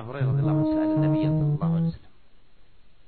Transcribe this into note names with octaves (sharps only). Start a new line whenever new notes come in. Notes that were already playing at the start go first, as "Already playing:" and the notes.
C3
C#3
D3 D#4
D3
D3
D#3
D3
E3